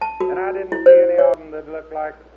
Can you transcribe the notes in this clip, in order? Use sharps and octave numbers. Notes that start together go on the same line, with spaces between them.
A5
F#4
E4
C5
C#5